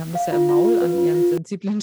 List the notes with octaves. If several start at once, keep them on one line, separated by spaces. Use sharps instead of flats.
F5
F4
F4
F4
B4
F4
F4